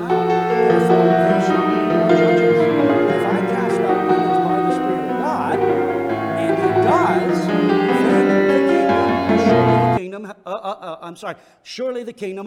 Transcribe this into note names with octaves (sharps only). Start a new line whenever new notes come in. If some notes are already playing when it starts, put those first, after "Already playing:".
Already playing: F3
F#4 A4
A4
A#3
F3
E4 F#4
F#3
G3
D#4
A3
F3
D#3 F4
D#3
A#2
E4
A#2 D4
C#4
F4 G#4
F#3
G3
A#3
F#3 G4
D#4 F#4
F3 F#4
F3
D#4
C4
F#3
B3
G#2
D#3 G4
F#4
C#4 F4
C#4
A2
E3
A2 G4
F#4
A2
F#4
F#3 F4
F#3
F3 D#4
G#3 D4
G4
B3 C4
D#4
G3 D4
G3
C#4
F4
F#2
F#2
A3 F4
A#3
B2 A3
A3 F4